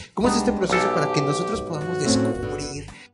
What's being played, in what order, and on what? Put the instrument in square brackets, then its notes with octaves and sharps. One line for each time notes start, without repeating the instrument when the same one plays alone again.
[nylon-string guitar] G3 G#3 D4 [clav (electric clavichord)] B3 D#4
[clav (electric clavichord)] B1 A4 [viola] G4 [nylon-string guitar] F5 G#5
[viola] F#4
[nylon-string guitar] A2 C4 C#4
D3 B3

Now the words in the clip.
¿Cómo es este proceso para que nosotros podamos descubrir